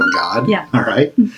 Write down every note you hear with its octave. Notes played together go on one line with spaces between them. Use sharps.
F6
F#6
C6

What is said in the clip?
of God. Yeah. All right.